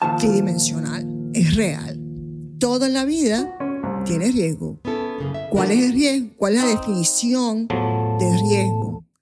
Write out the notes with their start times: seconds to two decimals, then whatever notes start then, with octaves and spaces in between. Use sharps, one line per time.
0.02 D#2 A#2 F3 A5
3.38 F#4
3.60 C#4
3.83 C2
4.85 B3 C#4 E4 A4
5.18 F#2 C#3 A#3
5.34 E5
5.56 F3 G3 A3 D4 F#4 A#4
6.60 C4 D#4
7.70 E2 A2 F3 F#3 A4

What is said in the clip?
tridimensional. Es real. Todo en la vida tiene riesgo. ¿Cuál es el riesgo? ¿Cuál es la definición de riesgo